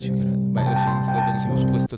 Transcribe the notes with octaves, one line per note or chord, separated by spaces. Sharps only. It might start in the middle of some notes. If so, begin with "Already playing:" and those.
Already playing: C3 G3 C4
C3 G3 C4 A5
G5
A5
C6
G5
A5
C3 G3 C4